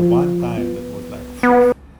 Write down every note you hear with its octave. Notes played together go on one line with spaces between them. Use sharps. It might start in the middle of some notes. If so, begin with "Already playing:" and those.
Already playing: F3
B3
B3